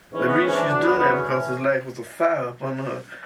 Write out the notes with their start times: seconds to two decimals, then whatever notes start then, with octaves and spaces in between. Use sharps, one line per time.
0.12 G#2 E3 C#4
0.26 B3
0.40 G#2 E3 C#4
0.54 D4
0.68 E2 D3 F#3 D4
0.83 B3
0.96 E2 D3 F#3 B3
1.10 C#4
1.25 A2 E3